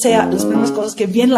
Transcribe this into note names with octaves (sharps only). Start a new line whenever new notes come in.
F2
G#2
C#3